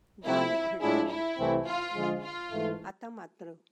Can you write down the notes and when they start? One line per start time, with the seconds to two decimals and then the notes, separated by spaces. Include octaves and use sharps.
0.24 C3 F3 A3 C4 E4
0.80 A2 G#3 D4 E4 F4 G#4
1.08 E4
1.37 C2 C3 E3 A3 C4
1.65 F4
1.94 D3 F3 G#3
2.21 F4
2.50 G#2 E3 A3